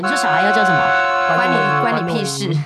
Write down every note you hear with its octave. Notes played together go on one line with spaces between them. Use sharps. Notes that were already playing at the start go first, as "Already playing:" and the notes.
F4 C#5 F#5 E6